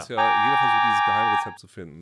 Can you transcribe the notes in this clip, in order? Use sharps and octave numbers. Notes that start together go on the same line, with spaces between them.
G5 G#5 A#5 D6